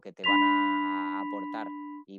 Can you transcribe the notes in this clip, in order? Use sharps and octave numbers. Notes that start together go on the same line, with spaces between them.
D4 B5 C6 B6 F7